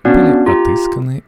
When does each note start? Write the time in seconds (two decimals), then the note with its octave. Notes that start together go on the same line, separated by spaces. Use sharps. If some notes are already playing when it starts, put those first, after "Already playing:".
0.05 B3 C#4 D4 F#4 D5 F5
0.46 F4 G4 A#5